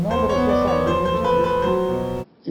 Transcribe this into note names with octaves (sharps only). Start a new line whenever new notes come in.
E2 C5
C#5
B3
D5
E2
C#5
F3 C5
C5
A3
B4
F3
B4
F#3 C5
B2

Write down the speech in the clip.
nombre es César Landecho y